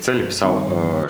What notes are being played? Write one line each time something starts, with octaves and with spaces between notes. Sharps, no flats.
G2
D#3 G3 C4 D#4
G2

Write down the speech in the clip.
целей писал, э,